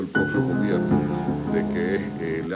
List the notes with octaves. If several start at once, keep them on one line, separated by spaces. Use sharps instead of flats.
D2 F#6
C3
G#3
F3
D2
F3
D2
G#3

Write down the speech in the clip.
el propio gobierno, de que eh, le